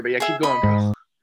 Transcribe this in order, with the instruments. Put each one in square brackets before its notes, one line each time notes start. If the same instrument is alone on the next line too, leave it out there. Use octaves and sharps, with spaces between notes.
[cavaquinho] G#4 E5
D#5 B5
[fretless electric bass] G#2